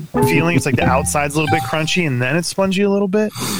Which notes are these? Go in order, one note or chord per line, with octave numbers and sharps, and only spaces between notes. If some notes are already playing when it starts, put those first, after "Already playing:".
D2 B3 G#4 A5
E2 F3 G5 A#6
G5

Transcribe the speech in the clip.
feeling. It's like the outside's a little bit crunchy and then it's spongy a little bit.